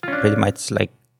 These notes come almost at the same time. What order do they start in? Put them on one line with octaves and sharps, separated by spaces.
F4 C#4 D4